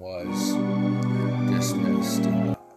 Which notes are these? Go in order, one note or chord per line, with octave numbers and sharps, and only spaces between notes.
B2 G3 B3 D4 C#6
C#6
D6
A#2 G3 A#3 C#4 C#6
E5